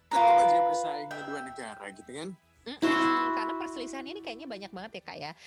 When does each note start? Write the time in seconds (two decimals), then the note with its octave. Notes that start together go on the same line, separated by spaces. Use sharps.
0.11 F4 A4 B4 A#5
1.11 E5 G5
2.82 E4 F#4 E5 C6